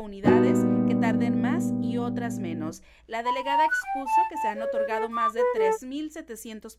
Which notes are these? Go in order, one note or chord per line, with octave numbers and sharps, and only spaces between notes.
A#2 G3 B3 D#4 F#4 A5
B5
A#5
F#6
G5
A5
A5
C#5
C#5
A4
D6
B4
A4